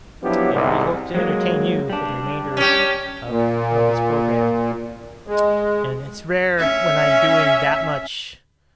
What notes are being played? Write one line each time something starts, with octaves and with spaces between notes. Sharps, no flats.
F3 F#3 B3 D4 E4 G4
C2 G#2
F#3 G#3 A#3
G3 D4
C#4 G4
A#2
G#3
C#4 E5